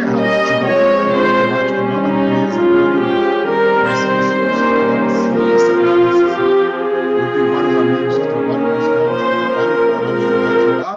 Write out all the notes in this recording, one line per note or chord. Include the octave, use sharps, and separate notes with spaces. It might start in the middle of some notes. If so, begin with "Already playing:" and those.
Already playing: G3 A#3 C#4
D#5
F3 G#3 C4 C#5
C5
G3 C#4
D#4
F3 G#3 C#4 F4
G4
D#3 G3 C4 A#4
C5
D#3 G3 A#3 C#4
F3 C4 A#4
F4
F3 C4 G4
G#4
F3 C4
D#3 A#3 C#4
A#4
F3 A#3 C#4 C5
A#4
F3 G#3 C4 A#4